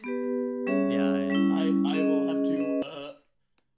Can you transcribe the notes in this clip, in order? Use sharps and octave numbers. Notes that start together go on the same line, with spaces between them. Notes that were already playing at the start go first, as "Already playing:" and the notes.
B3 G4 B4
G3 C#4 G#4 C#5 E5
G3 C#4 E4
C#4 G#4 D#5
C#4 G#4 B4 D#5